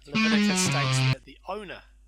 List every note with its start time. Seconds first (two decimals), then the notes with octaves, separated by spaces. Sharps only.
0.15 A3
0.32 G#3
0.50 F#3
0.66 C#3
0.83 C3